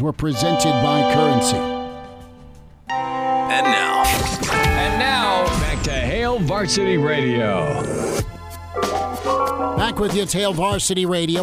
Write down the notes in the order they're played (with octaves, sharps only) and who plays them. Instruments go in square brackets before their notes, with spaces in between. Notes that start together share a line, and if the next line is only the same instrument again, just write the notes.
[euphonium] B3 [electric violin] D5 G5
[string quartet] C3 E3 [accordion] C4 [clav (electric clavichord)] A#5
[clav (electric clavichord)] G4
[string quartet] D4 G5 [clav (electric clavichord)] A4 [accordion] G#5
[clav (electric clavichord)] B3 [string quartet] E5 C6
[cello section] B2 A4
[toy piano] F#4 G#4 B4 F5
D#5 F#5 G5
C#4 G#4 C5 A#5 C6 C#6
B4 G#5 A#5 C#6
C#4 B4 D#5 B5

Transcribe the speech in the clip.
We're presented by Currency. And now. And now, back to Hail Varsity Radio. Back with you, it's Hail Varsity Radio.